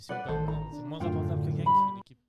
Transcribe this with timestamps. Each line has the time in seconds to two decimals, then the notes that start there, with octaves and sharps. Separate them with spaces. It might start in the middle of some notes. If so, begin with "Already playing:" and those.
0.09 B4 D5 F#5
0.28 A1 D#3 A4 C5
0.48 A#5
0.72 D4
1.00 F#2 A2 D3 F4 F5 G5
1.66 G3 B5